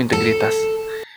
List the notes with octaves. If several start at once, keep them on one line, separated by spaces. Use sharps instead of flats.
A4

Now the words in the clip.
integritas.